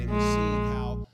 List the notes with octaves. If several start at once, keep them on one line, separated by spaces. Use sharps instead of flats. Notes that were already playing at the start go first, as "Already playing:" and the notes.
Already playing: A#1 A#2
G#3